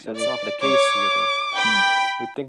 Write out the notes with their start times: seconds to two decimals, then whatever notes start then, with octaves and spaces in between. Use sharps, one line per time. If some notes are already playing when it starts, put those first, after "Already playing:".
0.17 D5
0.62 C#5 D6
1.56 G5 B5